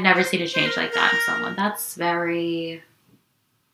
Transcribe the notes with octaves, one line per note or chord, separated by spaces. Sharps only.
C5
C5
A#4
A#4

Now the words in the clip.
never seen a change like that in someone. That's very.